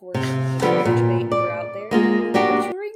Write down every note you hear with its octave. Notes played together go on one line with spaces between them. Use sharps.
C3
D3 F3 G3 B3
A#2
D5
G#3 A#3 F4 G#4
A#3 D4 F#4 G4